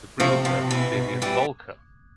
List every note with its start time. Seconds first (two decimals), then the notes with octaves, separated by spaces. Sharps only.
0.19 C3 F3 A3
0.45 F3
0.71 B2 E3
1.22 E3 G3